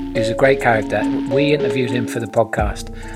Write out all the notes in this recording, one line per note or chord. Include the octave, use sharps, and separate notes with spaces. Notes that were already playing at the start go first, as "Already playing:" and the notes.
Already playing: C#4
C#5
G#4
C#4
C#4
C#5
G#4
C#4